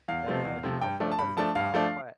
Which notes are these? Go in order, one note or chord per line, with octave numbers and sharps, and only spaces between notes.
E2 F5
C3 F3 A3 C4
E2
C3 F3 A3 C4
G2 G5
F3 A3 D4
A5
G2 B5
F3 A3 D4 A5
G2 F5
F3 A3 D4